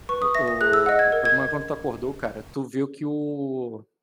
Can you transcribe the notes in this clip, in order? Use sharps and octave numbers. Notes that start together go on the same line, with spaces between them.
B4 C#6
D#6
E5 A#6
A#6
G#4 F#6
E6
D#5 F#5
G#6
A#4
G#6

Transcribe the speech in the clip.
o, quando tu acordou, cara, tu viu que o